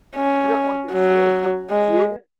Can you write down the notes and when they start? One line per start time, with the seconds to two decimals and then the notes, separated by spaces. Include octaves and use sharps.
0.16 C#4
0.93 F#3
1.70 G#3